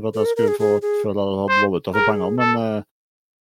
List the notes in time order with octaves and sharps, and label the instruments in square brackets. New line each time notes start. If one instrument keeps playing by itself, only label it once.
[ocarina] A4
A#4
A#4
G#4
G#4
G#4
[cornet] C5
[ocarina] G#4 [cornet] A#4
[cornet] A4